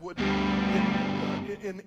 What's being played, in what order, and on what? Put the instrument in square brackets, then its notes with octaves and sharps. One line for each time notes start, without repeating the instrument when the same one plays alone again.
[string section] D2 G3 [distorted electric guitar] G2 B2